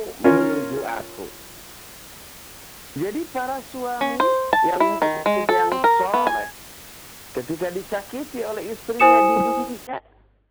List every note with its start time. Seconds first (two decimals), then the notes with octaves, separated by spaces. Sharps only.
0.24 C#4 F4 A#4 C#5
4.01 C#4
4.20 C5
4.53 A5
4.80 E4
5.02 D#3
5.26 G#3
5.49 A4
5.72 C4
5.84 A#4
6.14 B3
6.27 G#5
9.00 E4 C5 G#5 D#6 C#7 E7